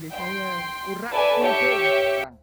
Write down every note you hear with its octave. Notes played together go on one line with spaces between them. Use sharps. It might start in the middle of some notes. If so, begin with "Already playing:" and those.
G5 C6
A4 B4 D5 E5 G#5 A5
G4 C#5 E5 G5 C#7